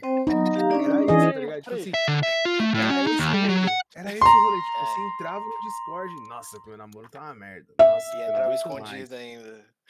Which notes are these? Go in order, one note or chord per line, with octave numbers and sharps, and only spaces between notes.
C4 C5 G5
F#3 B3 D#4
G4 F5 A#5
C#4 D4 D5
E3 G#4 D#5
E5
D3
E5
F4
A3
A2
C#4
D#4
D#2
G3
F#3
F#5
A#5 C6
E5